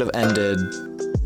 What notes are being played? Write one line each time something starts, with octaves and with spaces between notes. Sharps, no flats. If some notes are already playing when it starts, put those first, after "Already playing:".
D4 F4 C5 D#5 F6 F#6